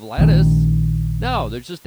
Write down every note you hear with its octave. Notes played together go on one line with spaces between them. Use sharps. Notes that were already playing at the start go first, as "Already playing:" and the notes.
A#1 D#3